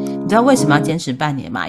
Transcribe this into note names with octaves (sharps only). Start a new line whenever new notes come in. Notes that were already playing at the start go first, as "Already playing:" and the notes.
Already playing: C#2 C#3 G#3
C#3 G#3 D#4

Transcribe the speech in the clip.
你知道为什么要坚持半年吗？